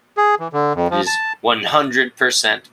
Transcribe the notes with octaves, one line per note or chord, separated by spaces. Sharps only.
G#4
E3
D3
F2
F3
A5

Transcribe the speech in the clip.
It is 100%